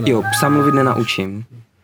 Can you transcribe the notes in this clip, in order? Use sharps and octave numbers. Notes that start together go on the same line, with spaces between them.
G5
G#5
D#6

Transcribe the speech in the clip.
Na... Jo, psa mluvit nenaučím.